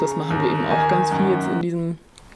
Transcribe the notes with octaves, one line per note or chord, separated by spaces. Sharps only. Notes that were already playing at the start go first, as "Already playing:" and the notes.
Already playing: C#3 A#5
D#2
D#3 G#5
F#2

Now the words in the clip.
Das machen wir eben auch ganz viel jetzt in diesem